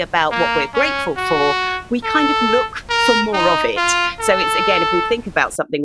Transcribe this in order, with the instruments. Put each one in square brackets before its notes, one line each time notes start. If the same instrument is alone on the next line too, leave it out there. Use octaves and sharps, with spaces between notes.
[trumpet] A#3
C#4
F#4
A4
A#4
D#4
F4
A4